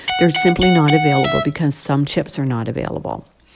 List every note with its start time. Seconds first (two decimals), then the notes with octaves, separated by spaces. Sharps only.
0.10 F#5
0.36 F#5
0.63 F#5
0.90 F#5
1.25 E5